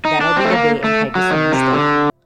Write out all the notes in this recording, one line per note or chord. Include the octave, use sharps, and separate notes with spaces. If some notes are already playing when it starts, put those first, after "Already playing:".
D#4
D4
C4
A3
A#3
A3
F#3
D#3
C3
D3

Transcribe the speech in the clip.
That'll Be the Day and Peggy Sue instead.